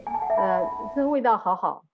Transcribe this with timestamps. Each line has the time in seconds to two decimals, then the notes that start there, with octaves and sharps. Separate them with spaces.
0.07 G#5
0.14 A5
0.22 F#5
0.30 E5
0.38 B5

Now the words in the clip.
呃，这个味道好好。